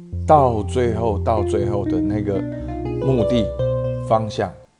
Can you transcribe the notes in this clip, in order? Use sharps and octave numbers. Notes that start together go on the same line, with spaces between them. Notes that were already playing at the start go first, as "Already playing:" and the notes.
Already playing: F3
F2
C3 G4
F2
F3
F2
C2 F4
B2
C2 D#4
B2
B2 D4
D#4
C2
F4
B2 G#4
B4
C2
D5
C2 D5
B2 C5
B2 C5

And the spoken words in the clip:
到最后，到最后的那个目的方向，